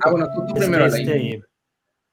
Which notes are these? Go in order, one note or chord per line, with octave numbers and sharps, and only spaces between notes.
C#3 E5
A3
C#3
C#3
A3